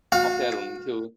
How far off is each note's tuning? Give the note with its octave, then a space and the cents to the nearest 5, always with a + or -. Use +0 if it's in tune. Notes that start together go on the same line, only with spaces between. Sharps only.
F#4 -30 F5 +20